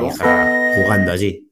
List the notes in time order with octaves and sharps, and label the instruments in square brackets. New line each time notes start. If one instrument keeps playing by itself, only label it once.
[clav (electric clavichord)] B3 A4 B4 [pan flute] D#5 [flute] A#6